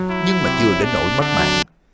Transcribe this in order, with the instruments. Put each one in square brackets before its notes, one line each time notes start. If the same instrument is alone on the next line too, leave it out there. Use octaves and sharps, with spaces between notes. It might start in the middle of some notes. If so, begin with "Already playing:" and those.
Already playing: [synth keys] F#3
[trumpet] E4
[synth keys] C3
[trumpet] D4
[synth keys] D3 [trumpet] D4
[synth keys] F#3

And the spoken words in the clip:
nhưng mà chưa đến nỗi mất mạng.